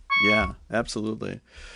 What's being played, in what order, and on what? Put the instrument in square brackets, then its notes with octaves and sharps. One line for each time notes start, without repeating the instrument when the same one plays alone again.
[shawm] C#6